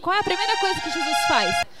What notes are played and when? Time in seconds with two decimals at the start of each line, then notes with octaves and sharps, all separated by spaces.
0.13 G5 A#5
0.41 G5 A#5
0.70 F5 G#5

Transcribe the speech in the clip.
Qual é a primeira coisa que Jesus faz?